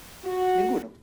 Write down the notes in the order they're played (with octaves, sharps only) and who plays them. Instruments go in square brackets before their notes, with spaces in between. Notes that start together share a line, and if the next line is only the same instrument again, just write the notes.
[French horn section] F#4